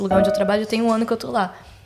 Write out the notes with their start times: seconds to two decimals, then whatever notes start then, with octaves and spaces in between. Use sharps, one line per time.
0.11 F#5
0.14 D5
0.18 D#5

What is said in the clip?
lugar onde eu trabalho, eu tenho um ano que eu tô lá.